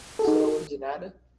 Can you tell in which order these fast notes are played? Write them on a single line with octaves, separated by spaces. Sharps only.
A4 G#4 F#4 D#4